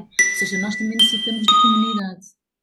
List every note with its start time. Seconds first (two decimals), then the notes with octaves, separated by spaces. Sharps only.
0.19 B6
0.99 G7
1.48 D#6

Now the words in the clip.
Ou seja, nós também necessitamos de comunidade